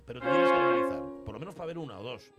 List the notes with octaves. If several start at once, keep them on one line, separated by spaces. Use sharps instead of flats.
C#4 F4 C5